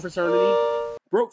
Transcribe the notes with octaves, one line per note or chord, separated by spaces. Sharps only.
A#4 D5